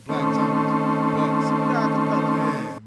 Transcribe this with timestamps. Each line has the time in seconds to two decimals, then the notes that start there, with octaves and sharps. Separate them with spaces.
0.09 D#3 A3 C4 C#4